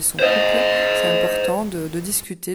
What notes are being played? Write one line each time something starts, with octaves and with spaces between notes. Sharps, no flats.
C5 D#5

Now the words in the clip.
son couple, c'est important de, discuter